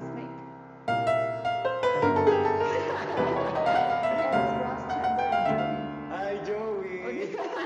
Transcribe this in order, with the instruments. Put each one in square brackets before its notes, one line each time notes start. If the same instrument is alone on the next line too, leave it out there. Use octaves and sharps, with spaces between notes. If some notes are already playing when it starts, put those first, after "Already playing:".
Already playing: [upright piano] C2 C3 E3
C2 A#2 F5
E5
F5
C5
B4
G1 F#2 D3 A#4
A4
G#4
G4
A4
A#4
E1 E2 C3 E3 B4
C#5
D#5
F5
F#5
F5
E5
E5
E1 D2 C3 F5
F#5
F#5
G5
F5
D2 D3 E5
F5